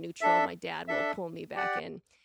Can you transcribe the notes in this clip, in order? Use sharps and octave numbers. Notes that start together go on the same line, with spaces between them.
D4 A4 E5
D4 A4 E5
G4 D5 F#5